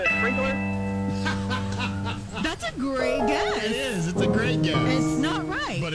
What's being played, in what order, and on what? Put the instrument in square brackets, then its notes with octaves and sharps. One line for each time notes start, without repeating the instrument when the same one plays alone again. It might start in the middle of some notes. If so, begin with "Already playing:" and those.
[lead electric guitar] G2 E5
[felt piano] A#4 C#5 D#5 E5
G#4 E5 F5 G#5 A5
D#1 A1 G#3 B3 C5
D#3
C2 D#3 A#4 D6 C#7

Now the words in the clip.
a sprinkler? That's a great guess. It is. It's a great guess. It's not right. But